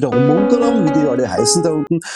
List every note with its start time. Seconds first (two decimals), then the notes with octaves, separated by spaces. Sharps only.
0.12 B3
0.37 C#4
0.62 C#4
0.87 C#4
1.37 G#4